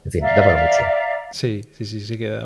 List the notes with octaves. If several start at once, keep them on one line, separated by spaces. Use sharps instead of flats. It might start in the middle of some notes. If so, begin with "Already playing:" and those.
D5 E5 F5 A#5